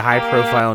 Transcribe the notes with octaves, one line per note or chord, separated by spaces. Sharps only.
A#3 G4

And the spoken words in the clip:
high profile